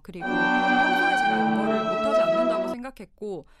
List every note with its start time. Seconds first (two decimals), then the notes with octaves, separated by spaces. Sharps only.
0.23 F#3 B3 D4 G5
1.18 D3 A3 E4
1.65 E5
2.13 F#3 B3 E4